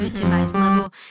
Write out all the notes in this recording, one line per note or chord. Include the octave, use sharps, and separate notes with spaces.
F2
G3